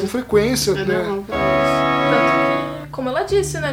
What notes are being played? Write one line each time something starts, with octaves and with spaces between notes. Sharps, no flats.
B3 C#4 E4 C#5 D#5 E5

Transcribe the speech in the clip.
com frequência, É né? normal pra eles. Tanto que, como ela disse, né?